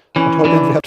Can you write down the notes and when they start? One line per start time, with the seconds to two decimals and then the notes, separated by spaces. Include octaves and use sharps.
0.16 E3 C#4
0.45 E3 D4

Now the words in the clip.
und heute einen Wert